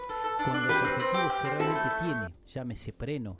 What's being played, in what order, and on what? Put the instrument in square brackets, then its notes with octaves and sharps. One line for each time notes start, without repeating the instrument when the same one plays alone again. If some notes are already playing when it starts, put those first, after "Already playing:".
Already playing: [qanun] B4
[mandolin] A4
A4
D4
D4
[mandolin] G4 [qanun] B4
[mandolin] C4
C4
G4
G4
C4
[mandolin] E4 [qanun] A4
[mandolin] A3
A3
A3